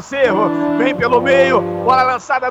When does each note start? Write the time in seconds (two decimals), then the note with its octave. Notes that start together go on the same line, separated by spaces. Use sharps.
0.25 E3 D4
0.93 G2 F3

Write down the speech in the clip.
Cerro. Vem pelo meio, bola lançada